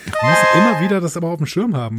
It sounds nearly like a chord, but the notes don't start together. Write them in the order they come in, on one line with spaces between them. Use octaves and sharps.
D#5 A5 C6 C5 G#5